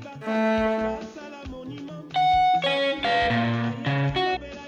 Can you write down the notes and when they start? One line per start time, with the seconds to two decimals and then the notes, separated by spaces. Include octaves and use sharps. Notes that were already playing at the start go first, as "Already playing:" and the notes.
0.24 A3
2.16 F#5
2.64 C#5 G#5
3.05 B4 F5
3.30 A#2
3.86 C#3
4.16 F#4